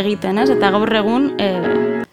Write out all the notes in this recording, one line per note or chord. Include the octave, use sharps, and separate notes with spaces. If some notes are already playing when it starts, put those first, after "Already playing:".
Already playing: E3 C#4
B2 G#3 D#4 G#4
A#4
B2 A#3 C#4 E4 G#4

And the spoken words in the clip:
egiten, ez? Eta gaur egun, e,